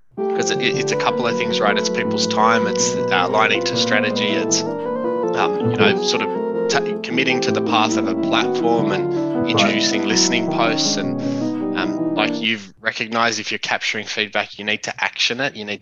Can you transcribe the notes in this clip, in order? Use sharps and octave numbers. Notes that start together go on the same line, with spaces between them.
A3 G4
F3
D3
D3
D4 B4
A#3
F#3
F#3
A3
F#3
A2
A2
A#3 B4
F#3
B2
B2
C4 A#4
G3
F4 B4
A#2
B3 C5
G#3
B4
E4
A4
E3
D4 A#4
A#3 B4
C5
F4 B4
F3 A4
D4 G#4
B3 A4
F#3 A4
G4
F#3 G#4
C4 A4
A3 A#4
F3 A#4
F3 G#4
A3
E3
C4 G4
A2
A#3 D#4
G3
E4
C#4
E4
D#3
B3 F#4
F#3 E4
D3 E4
F#4
D3 F4
D4 E4
B3
G#3
G#3
B3
F#3
D#4
D#3
C#4 D#4
G#3 D4
B2 C#4
B2 C#4
B3 D#4
G3
E4
E3
A#3 D4